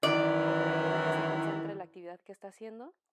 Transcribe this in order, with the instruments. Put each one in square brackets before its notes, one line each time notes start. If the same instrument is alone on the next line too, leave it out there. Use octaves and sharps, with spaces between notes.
[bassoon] F#2 [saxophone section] D#3 E3 [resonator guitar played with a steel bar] D5